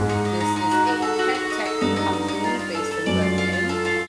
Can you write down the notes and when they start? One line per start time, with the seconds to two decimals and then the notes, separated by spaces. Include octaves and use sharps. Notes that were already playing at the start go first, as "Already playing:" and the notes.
Already playing: G#2
0.09 D#4
0.25 D#4
0.40 D#4
0.56 D#4
0.71 F#4
0.87 F#4
1.02 A4
1.19 F#4
1.34 F#4
1.50 D#4
1.66 A4
1.81 G2 D#4
1.96 D#4
2.13 D#4
2.28 D#4
2.44 F4
2.59 F4
2.75 A4
2.91 A4
3.06 F#2 D5
3.22 F4
3.38 F4
3.53 F4
3.69 A4
3.85 F4